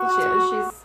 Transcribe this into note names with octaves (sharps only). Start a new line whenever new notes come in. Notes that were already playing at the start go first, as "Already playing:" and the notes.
Already playing: F#4